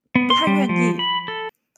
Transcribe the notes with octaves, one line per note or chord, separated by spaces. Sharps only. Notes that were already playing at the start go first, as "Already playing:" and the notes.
B3
C6
G3
F3
B5
A4